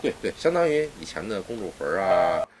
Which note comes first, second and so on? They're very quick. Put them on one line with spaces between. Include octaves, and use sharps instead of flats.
G5 E5 D#5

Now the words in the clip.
对对，相当于以前的公主坟啊，